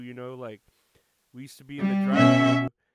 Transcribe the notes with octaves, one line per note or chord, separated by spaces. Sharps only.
G3
B2 C#4 E5